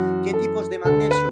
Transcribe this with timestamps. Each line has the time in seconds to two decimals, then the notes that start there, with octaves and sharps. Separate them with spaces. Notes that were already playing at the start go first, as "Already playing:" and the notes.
Already playing: F#2 E3 F#4
0.33 A4
0.85 D2 D3 A4
1.11 B4